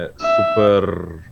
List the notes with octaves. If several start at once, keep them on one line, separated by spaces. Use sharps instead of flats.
E5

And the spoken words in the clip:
супер